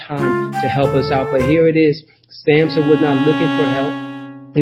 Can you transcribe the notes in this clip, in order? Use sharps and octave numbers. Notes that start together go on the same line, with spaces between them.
C#3 G#3 A3 F4
G5
E1 D3 A4
E2 B2 D#3 C5
C3 C#4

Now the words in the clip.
time to help us out. But here it is. Samson was not looking for help. He